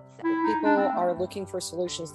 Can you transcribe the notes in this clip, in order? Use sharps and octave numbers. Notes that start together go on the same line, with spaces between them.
E4
D#4
D4
C4
A3